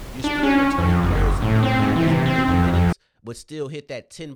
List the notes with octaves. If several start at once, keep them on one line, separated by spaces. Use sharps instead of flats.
D4
C#4
F2
F#1
A2
C4
G#2
E3
C3
C4
F2
F2